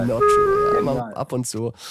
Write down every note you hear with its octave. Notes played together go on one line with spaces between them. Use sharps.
G#4
G4
G#4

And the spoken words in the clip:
or Not True. Ja, ab und zu,